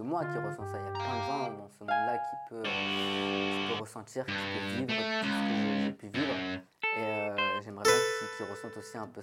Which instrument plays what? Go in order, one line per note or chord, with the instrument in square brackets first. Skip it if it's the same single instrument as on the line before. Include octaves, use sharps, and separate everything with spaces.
[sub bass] D3 [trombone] F4
[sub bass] G2 [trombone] G4
[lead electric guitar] F5 A#5
[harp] F5 G#5
[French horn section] G2 [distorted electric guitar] D3 F#4
[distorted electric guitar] G2
A3
C#2
F#2
[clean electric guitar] A4
C5
[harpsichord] A4 B4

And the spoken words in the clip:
moi qui ressens ça, il y a plein de gens dans ce monde-là qui peut, qui peut ressentir, qui peut vivre tout ce que j'ai pu vivre. Et euh, j'aimerais bien qu'ils ressentent aussi un peu